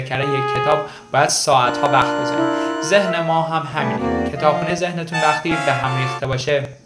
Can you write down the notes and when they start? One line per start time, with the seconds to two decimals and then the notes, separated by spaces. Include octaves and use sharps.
0.19 G#4
1.65 D4 F4 A#4 F#6
2.35 E4
3.04 E5
3.79 G3 A3 D4 G#4 B4
3.98 E2 A#3 C4 F#4 D5
4.37 F3 D#5 F5
5.13 D#5 F#5 G#5 A5
5.49 C4 C#4 E5 F5 G#5
5.84 F4 F#4 A4 C#5 A5 D6